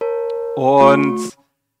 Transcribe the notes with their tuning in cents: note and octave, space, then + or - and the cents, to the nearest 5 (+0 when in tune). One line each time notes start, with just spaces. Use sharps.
A#4 +0 C#5 -30 A5 +0
A3 +0 F#4 -45 C#6 -25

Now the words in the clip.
Und